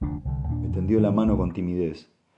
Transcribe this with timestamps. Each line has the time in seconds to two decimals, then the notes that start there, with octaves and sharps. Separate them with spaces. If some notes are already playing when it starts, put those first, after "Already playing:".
0.01 F1 D2 F3 D4
0.25 C2 D3
0.48 D#2 A#2 G#3 D4
0.70 F2 C#3
0.98 A2 E3
1.26 C2 A#2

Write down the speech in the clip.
Me tendió la mano con timidez.